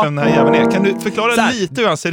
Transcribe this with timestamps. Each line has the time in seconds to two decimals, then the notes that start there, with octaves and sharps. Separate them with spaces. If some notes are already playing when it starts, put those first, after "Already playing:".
0.22 E3 G3 A#3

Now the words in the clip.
vet vem den här jäveln är, kan du förklara Så här, lite hur han ser